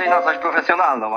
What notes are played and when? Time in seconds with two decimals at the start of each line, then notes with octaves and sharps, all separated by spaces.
0.05 C#4 C5 F5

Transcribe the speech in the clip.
jej nazwać profesjonalną,